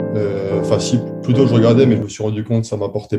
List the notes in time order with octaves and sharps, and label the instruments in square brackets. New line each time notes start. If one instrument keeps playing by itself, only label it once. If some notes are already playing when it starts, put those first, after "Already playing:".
Already playing: [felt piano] F2 A2 [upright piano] E3 G3 D4 A4 C5
[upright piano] E3 G3 D4 A4 C5
[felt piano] F2 A2 [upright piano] E3 G3 D4 A4 C5
[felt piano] A#2
A2 C3
G2 A#2